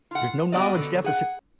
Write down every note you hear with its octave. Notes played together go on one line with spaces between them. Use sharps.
F4 F#5
G3 B3 F#4 D5 D#5
B2 D3
G#4 F#5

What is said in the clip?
There's no knowledge deficit